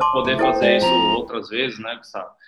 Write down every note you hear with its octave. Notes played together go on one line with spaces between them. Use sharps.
A5 C6 D6
F3 A3
E4 A4 C5 G5
G#3 D5
F3 C4 A#5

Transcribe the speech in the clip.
Poder fazer isso outras vezes, né, Gustavo?